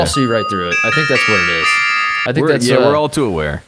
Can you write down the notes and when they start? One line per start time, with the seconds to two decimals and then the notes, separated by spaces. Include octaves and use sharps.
0.14 D#6
0.71 G#6 D7 E7
0.92 F6 A6 A#6
1.15 D6 B6 C#7 D7 F7
1.36 G#6
1.62 D6 D#6 A6 C7 D7